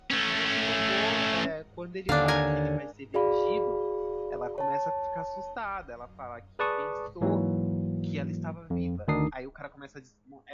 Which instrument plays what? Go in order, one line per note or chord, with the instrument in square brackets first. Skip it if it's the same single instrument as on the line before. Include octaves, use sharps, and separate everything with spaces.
[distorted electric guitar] A3 C#4
[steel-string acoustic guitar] D#2 D3 C#4 [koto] D4 F5
[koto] A#4 G#5
[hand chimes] F#4 G#4 D5 F5 B5
C#5 A5
[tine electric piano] G#4 B4 D5 A5 C#6 D#6
G#2 E3 F#3 A#3
F2
D2 D#3 D4 D#4 D#6 C7